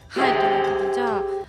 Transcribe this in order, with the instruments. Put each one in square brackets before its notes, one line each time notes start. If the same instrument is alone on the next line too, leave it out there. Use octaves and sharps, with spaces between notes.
[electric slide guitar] G4 G#4 C5 D5 E5 G5